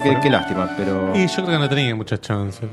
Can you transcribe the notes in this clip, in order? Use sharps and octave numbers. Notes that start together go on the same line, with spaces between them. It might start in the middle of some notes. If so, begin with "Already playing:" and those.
Already playing: C#4 D4 E4 A5
D4
D4 G5
F#5
D4 E5
F#5
C#4
A3